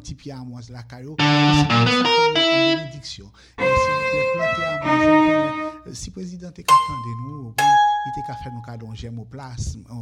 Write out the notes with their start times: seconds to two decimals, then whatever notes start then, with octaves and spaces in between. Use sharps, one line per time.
1.19 D3
1.70 A#2
1.86 B3
2.05 A#4
2.36 E4
3.60 C5
4.40 E5
4.84 D#4
6.68 C6
7.58 G#5